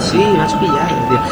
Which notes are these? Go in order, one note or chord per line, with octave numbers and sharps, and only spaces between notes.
A5